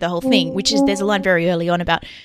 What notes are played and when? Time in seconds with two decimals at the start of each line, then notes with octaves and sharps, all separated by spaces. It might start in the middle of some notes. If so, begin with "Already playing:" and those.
0.23 C4
0.72 C#4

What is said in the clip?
the whole thing which is there's a line very early on about